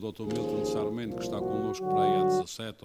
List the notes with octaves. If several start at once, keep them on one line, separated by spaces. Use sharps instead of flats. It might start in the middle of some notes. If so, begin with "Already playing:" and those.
D#2 C#3 F3 G#4
C2 A#2 F3
F#4
G2 D3 F#3 F#4